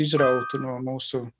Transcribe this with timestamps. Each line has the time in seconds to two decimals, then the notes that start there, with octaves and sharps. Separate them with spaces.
0.17 D6
0.20 G6
0.23 D#6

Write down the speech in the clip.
izrautu no mūsu